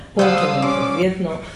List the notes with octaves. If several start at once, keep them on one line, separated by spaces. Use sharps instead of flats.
D3 G3 C5 F5 D#6 E6
F3 C#4 D6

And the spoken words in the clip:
połączenie dwóch w jedno